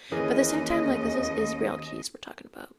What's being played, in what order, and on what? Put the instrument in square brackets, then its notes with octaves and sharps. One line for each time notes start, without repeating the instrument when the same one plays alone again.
[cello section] D#2 D#5 [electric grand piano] E3 G#4 A#4 [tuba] C#4